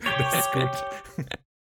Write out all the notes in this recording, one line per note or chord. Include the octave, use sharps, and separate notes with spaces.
G4 C#5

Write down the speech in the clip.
das ist gut.